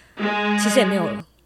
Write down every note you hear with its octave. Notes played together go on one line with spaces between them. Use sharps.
G#3